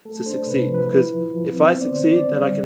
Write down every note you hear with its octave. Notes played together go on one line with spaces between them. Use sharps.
A3 A4
D4 C5
C3 B4
F3
B4
E4
F3
F3
C4
B3 C5
D5
D3 C5
D3 D5
G3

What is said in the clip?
to succeed because if I succeed, then I can